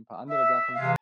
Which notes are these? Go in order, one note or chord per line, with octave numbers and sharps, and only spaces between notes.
E5
C3 E3 G#3 F5